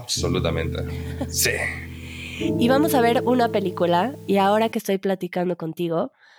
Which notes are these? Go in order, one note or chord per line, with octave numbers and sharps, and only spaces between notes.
E1 E2 C3 D#3 A3
G#2 E3 A3 D#4